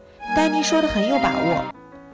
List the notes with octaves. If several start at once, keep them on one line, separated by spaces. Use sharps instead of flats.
G3 A#3 D#4 G#5
D#5
C3 G3 C4 D#4 F5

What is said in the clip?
丹尼说的很有把握。